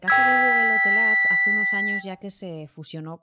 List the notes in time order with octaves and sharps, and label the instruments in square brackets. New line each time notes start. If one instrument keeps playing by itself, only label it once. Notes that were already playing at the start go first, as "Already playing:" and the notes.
[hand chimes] G5 E6 G#6 [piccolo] B6